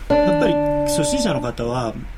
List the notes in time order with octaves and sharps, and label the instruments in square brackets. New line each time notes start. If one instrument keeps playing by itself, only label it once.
[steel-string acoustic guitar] D4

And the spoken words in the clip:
やっぱり初心者の方は